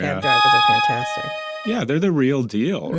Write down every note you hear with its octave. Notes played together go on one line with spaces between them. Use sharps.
G#5 D#6
D#5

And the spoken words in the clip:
cab drivers are fantastic. Yeah, they're the real deal, Mm-hmm.